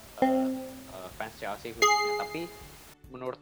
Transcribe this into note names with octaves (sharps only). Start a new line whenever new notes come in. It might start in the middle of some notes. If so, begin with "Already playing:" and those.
C4
G#4 C7